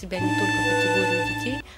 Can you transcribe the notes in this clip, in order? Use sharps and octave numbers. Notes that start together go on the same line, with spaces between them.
A2 D4 D#4 A5
B4